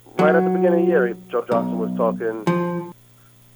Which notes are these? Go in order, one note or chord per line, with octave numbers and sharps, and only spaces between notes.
F#3
B1
F3